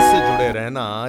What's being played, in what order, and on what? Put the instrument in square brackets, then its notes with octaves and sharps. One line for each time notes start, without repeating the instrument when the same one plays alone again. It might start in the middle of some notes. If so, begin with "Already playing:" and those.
Already playing: [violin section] B3 D#4 F#4 G#5